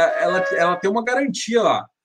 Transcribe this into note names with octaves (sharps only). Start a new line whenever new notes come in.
D#5
C#5